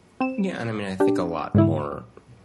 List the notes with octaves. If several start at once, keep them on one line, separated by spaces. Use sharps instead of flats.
C4 E7
D4 G4
G#2 D3 E4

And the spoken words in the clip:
Yeah, and I mean, I think a lot more